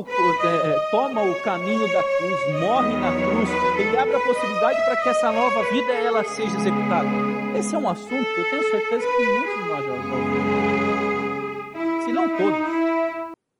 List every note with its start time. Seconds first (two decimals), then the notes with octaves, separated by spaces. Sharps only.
0.09 B4
0.40 D#5
0.70 D#5
1.16 C#5
1.63 C#5
2.08 C#5
2.54 E2 D#3 F#3 B3 D#5
3.00 C#5
3.46 B4
3.77 A4
4.08 B4
4.38 D#5
4.70 E5
5.00 D#5
5.30 C#5
5.61 B4
5.91 A4
6.22 C#3 G#3 B3 G#4
8.06 A4
8.99 B4
9.45 G#4
9.90 F#2 C#3 G#3 B3 G#4
11.75 E4
12.06 E4
12.36 D#4
12.67 E4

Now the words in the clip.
o, é, é, toma o caminho da cruz, morre na cruz, ele abre a possibilidade para que essa nova vida ela seja executada. Esse é um assunto, eu tenho certeza que muitos de nós já, já ouvimos se não todos.